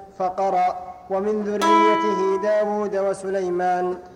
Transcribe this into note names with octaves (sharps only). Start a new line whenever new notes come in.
E4